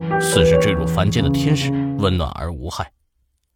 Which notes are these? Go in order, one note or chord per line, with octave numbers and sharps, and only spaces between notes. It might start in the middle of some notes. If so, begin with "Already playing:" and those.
Already playing: F#2 E3
G4
E3 B4
C#5
E2
C#3
C#3